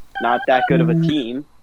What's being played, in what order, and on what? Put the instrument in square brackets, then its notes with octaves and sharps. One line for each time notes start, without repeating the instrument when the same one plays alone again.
[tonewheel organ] G5
F#5
E3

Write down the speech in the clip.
not that good of a team,